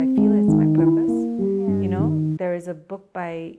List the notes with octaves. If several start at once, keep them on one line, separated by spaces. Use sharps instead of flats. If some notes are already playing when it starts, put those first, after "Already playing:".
Already playing: C4
G#3
D#3
E4
A#3
G3
G2
D#3